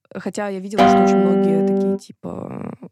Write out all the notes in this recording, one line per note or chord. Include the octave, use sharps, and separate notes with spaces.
G3 B3 F5 G5 C6